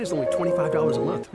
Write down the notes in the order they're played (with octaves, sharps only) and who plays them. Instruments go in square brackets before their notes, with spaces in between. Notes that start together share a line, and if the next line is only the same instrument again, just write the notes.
[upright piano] F3 C#5
D#5
F3 C#5
C#5
F3 C5
A#4
A#2 A#4
A#4
F3 G#4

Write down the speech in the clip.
is only $25 a month.